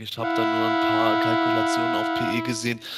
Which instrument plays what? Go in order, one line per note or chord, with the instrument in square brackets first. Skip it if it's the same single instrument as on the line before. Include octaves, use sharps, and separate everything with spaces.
[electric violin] E4 [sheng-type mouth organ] F5 F#5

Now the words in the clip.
Ich habe da nur ein paar Kalkulationen auf PE gesehen,